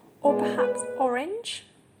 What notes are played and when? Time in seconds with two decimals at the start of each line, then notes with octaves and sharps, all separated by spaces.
0.23 A#2 G#3 B3 D5
0.58 B4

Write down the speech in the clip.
or perhaps orange